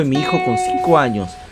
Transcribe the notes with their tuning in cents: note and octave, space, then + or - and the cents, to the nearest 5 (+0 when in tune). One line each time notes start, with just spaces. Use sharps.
F#4 -10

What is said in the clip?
y mi hijo con 5 años